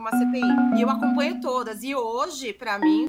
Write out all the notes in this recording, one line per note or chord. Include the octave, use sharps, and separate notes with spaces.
B3
B3
C#4
B3
A3
B3
D#4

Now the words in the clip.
uma CPI. E eu acompanho todas. E hoje, para mim,